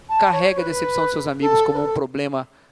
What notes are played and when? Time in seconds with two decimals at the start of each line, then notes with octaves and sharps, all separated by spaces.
0.09 A5
0.32 C#5
0.54 C#5
0.58 B4
1.41 A4
1.74 B4
1.77 A4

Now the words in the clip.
carregue a decepção dos seus amigos como um problema